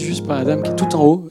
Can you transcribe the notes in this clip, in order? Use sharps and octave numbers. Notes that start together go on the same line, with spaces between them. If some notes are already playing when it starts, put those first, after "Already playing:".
Already playing: G#2 F3 A#4
G#2
F3
G#2 C5
F3 D#5
G#2 G#5